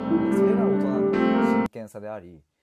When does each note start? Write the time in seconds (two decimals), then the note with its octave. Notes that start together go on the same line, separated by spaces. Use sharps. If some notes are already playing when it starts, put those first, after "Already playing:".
Already playing: F1 G3 A3 C4
0.10 E3
0.31 G3
0.52 G3
0.72 D4
0.93 G3
1.13 F3 A3 C4
1.34 A#3